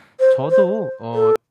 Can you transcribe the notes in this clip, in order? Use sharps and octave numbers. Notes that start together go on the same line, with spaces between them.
C5
C5
A4